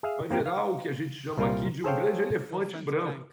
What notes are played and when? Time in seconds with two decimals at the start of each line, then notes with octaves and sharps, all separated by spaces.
0.03 G#4 E5 F5
0.30 A#3 C4 G4 A#4
0.46 F5
1.37 C2 A#2 G3 F4 A#4 F5
1.84 G#4 A4 C5 C#5 F5 G5